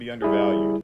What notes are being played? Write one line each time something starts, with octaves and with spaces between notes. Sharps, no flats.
G3 E4 G#4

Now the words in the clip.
be undervalued.